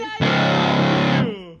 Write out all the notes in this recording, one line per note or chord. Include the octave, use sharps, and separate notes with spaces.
C#2 F3